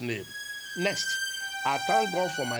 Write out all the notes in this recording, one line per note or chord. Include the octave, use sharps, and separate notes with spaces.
G#6
G6
G5
F#6